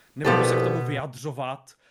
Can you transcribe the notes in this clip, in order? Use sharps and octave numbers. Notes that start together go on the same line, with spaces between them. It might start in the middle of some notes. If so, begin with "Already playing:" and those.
C2 B2 F3 B3 G4 A4